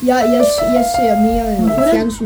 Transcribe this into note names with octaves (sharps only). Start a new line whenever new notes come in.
E5
D5
E5
F5
F5
E5
E5